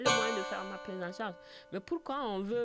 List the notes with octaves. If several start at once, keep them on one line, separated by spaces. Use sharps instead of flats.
D4 C5 D5 F#5 C#6 D6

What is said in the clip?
les moyens de faire ma prise en charge. Mais pourquoi on veut